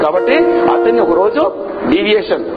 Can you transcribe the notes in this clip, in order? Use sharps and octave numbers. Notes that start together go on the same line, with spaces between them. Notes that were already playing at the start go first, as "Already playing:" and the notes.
F4 A#4